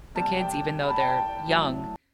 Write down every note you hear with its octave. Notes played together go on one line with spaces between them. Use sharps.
C3 G3 A5
G5
B5
A5
G5
A5
A2 F#3